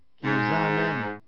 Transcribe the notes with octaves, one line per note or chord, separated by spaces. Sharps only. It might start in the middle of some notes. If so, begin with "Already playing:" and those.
G#2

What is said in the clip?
qui nous amène